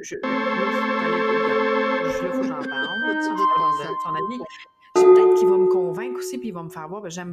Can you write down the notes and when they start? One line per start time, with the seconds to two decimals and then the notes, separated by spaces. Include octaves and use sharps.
0.23 A3 C4 A4 C5 C#5
2.67 G6
3.03 D#4
3.36 C6
4.96 F#4 A4 F#5 A5 D#6